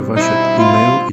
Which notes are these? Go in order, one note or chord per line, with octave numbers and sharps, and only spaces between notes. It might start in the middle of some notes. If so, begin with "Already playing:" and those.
Already playing: B2 G3 C4
D#4
E4
F4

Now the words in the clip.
вашият имейл и